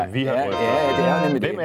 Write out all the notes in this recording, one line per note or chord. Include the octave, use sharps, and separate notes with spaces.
D#4 F4 C5
F3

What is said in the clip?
Altså, vi har Ja, drøftet ja, det er jo nemlig hvem det.